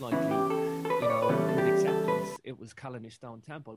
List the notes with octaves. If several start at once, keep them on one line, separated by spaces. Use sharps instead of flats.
C#3 E3 B3 E4
G4
A4
A4
B4
D5
C#5
B4
C#3 E3 G3 B3 A4
A4
G4
A4
B4